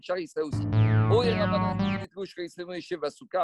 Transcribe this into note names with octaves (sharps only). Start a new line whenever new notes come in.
A1 G#2 D4
A2
F#3
G3